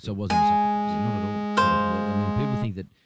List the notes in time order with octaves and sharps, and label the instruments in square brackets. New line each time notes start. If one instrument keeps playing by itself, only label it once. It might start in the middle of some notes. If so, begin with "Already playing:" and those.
[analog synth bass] G#3 [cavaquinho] G#5
[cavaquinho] C5 F5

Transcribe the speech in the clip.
so it wasn't a sacrifice. yeah, not at all. So at all. the, I mean, people think that